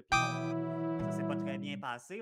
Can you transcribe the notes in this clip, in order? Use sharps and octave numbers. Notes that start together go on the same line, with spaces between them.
B2 D#3 E3 F#3 E4 G5 D6 D#6
A#2 G3